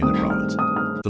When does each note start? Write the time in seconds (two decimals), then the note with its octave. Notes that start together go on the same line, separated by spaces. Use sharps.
0.01 G2 D#3 A3 C4 D#6
0.30 F6
0.59 D#6
0.76 F6